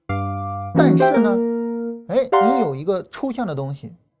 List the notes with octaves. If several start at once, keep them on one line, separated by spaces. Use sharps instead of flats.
G2 F5 D6
E3 A#3 C#4 D#4 F#4
G4 C5 E5 G5
A#3 A#4
G4 D5 F5 F#5 A#5 C6